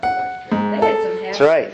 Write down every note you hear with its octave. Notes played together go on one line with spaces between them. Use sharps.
F#5
G#2
A4